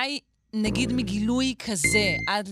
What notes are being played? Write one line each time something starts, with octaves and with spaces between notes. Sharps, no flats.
A#1
A1 C7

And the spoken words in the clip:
היא, נגיד מגילוי כזה עד